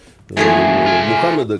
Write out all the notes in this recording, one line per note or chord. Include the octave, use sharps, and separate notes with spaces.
D#2 G#2 E3 A3 G#4
F4 G#5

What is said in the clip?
э, Мухаммеда,